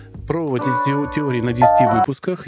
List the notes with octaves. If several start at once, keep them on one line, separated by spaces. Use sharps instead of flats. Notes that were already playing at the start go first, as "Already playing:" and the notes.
D4 B4 C#5
D#5 F5 A5
F#3 E4 F#4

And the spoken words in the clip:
пробовать эти теории на 10 выпусках.